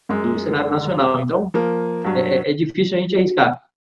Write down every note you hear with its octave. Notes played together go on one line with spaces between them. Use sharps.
F#2 G#3
F3 A#3
G2 F#3